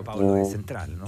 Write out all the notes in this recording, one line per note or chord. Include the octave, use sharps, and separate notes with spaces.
G2